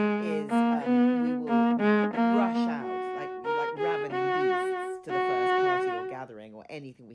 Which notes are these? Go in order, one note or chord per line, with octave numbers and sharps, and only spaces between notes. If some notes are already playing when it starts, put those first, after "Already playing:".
Already playing: G#3
A#3
B3
A#3
G#3
A#3
F#4
A#4
G#4
F#4
F#4